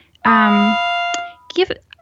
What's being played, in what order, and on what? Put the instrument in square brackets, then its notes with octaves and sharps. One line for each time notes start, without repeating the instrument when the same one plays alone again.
[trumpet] F5 [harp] B5 D#6 E6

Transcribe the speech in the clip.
um, give